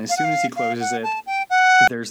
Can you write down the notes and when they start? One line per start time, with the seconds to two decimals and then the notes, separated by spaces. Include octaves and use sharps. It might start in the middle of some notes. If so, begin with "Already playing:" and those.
0.09 F5
0.17 F#5
0.24 F5
0.56 F5
0.80 F#5
1.03 A5
1.26 G5
1.50 F#5